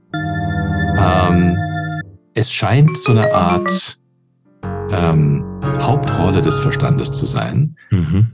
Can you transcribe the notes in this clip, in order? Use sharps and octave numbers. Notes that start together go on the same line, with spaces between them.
E2 G2 D#3 F5 A6
F#4
G#4
D#5
G3
F4
F#3
F#1
B1 C#3 C#4 D#4 F4 C#5
G#1 G#3 C#5 E6 G6
D#6 F6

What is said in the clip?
Ähm, es scheint so eine Art ähm, Hauptrolle des Verstandes zu sein, mhm.